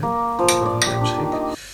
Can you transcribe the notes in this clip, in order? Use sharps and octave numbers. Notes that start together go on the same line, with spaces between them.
A#3
F3
D5
G4
D4
D#3
D#5